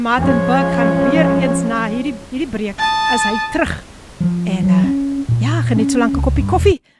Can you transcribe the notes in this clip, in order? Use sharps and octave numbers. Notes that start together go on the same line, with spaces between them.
F3 G#3 C#4
A5 D#6
F3
F#3
C#4
A#2
C#4
C#2
G2
E1